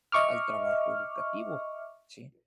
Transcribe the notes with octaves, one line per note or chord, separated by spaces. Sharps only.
D#5 E5 C#6 D6 F6